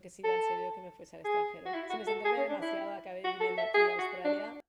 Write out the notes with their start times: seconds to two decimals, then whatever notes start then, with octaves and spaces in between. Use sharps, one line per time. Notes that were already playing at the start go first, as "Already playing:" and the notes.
0.24 A4
1.25 G#4
1.65 F#4
1.74 E4
1.90 F#4
2.07 A4
2.25 G#4
2.37 C#4
2.49 D4
2.62 E4
3.24 F#4
3.41 A4
3.58 E5
3.74 G#4
3.99 F#4
4.24 D4